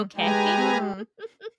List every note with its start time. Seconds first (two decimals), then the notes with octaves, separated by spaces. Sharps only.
0.18 G#3 G4 B4 G#5 A#5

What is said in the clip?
okay. Mm.